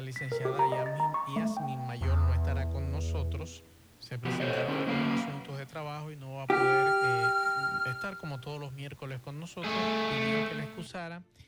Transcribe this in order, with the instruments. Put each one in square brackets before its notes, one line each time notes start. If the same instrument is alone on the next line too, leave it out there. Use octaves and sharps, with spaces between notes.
[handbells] B6
A#4
G4
A#5
D#5
A6
A#5
C#6
A3
G5
[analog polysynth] E2
[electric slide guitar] E3 F3 B3 F#4 G4
G4 A4 C5 C#5 D#5
C#4 E4 G#4 A#4 C5
F#3 A#3 C#4 B4 F5
[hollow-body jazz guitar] G4 [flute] F6
[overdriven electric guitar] A3 G#4